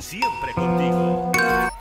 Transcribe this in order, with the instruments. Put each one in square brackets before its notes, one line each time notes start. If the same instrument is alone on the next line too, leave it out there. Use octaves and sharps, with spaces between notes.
[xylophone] A#5
[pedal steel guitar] F3 [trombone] B3
[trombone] A#3 [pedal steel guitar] F4 F#4 [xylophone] G6 C#7